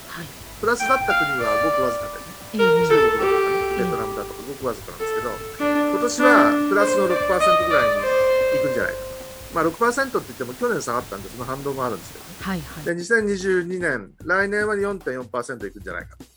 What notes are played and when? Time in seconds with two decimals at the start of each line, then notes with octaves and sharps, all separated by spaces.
0.80 G5
1.10 F5
1.39 D5
2.59 A#4
2.90 A4
3.19 G4
5.00 A4
5.59 D4
6.20 D4
6.80 C5
7.10 D5
7.40 D#5
7.70 D5
8.00 C5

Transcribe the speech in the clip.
はい。プラスだった国はごくわずかでね、え中国だとかね、ベトナムだとかごくわずかなんですけど、今年はプラスの6%ぐらいに いくんじゃないかと。まあ6%って言っても去年下がったんで、その反動もあるんですけどね。はいはい、で、2022年、来年は4.4%いくんじゃないかと。